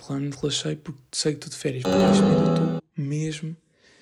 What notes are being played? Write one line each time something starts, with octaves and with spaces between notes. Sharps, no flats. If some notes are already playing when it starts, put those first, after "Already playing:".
F#2
G2
A2
E2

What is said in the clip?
Realmente relaxei porque sei que estou de férias. Porque neste momento eu estou mesmo